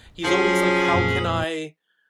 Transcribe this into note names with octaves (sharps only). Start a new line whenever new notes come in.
F3 F#3 C#4 G#4 B5
F2 A#2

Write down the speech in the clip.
He's always like, how can I